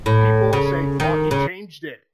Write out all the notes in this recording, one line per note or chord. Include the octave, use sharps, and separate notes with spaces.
A2
C#3
D#3
C#3